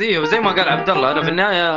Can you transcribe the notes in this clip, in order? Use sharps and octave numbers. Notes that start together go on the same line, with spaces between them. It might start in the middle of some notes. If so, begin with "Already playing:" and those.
A#4
A4
A2 G4
E4
E3 G3 A#3
G4
A2 G4
D4
E3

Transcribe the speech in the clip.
أيوه زي ما قال عبد الله أنا في النهاية